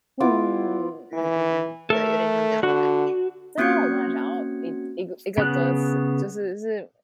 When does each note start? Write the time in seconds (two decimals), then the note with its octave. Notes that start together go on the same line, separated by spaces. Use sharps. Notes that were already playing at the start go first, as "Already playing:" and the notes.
0.20 B3 E4 F4 D6
1.13 E3
1.90 A3 A4 A#4
2.63 D3 F#4
3.58 A#3 C4 C#4 F#4 G#6 C#7
5.38 C#3 B3 F#6